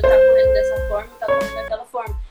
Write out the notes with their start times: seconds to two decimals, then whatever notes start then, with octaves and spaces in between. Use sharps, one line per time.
0.04 C5
1.28 C#5